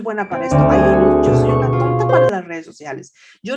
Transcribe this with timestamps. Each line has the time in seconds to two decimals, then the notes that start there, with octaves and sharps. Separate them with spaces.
0.20 D7
0.32 C4
0.51 D2
0.72 G#4
0.93 F#4
1.26 B2
1.49 C#6
1.73 F4
2.09 C5